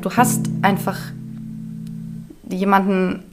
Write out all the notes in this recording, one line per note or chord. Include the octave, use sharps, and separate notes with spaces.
C3 E3 A3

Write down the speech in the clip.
Du hast einfach jemanden,